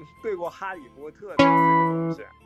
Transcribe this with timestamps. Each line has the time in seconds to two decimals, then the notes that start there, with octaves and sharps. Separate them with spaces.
1.39 E3 C#4 B5